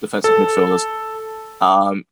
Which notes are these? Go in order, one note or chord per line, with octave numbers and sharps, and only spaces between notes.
A4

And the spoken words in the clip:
defensive midfielders. Um,